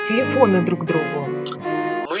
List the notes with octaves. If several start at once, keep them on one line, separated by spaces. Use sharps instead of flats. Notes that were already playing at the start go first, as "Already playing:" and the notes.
Already playing: G#4
G#2 D#3 A#3 D4
A#2 F3 B3
D3 F3 B3 F4 G#4
D3 F3 B3 F#4
D#3 G#3 D#4 F4 F#4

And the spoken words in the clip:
телефоны друг другу? Мы